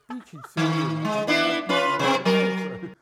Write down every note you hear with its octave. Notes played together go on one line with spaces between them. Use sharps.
D#3
G#3
B3 D4 E4
C#4 F4 B4
C3 C4
F#3 A#4